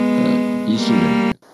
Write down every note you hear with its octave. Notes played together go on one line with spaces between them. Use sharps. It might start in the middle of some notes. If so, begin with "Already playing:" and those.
Already playing: G#3 B3
G3 A#3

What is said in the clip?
呃医事人员。